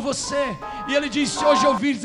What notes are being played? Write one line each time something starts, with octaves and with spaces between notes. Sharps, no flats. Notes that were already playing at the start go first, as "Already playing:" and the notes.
B4 C6
A4 D#5 G#5
A4
G4
A3 D#4 C5 F#5
F#5 G5 B5 C6